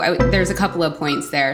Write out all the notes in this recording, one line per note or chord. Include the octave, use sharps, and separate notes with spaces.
A1 C3 B3 B4 E6 G6
E6 F6